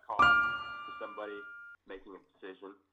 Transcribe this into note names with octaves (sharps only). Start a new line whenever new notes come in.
D6 F6